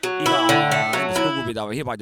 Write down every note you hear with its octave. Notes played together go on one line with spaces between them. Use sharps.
F#3
E4
D3
A3
F#3
E4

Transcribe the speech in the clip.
iga endast